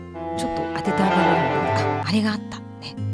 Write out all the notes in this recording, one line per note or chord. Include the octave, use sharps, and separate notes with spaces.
E3
D3
G3
F3
E3
D3
C3
D3
C3
D3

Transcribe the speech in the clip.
ちょっと当ててあげるようなああれがあった、ね、